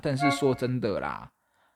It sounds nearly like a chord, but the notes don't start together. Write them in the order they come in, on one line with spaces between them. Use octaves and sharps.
F5 C#5 C#4